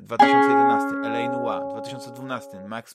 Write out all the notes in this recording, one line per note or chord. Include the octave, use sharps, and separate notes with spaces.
C#4 G#4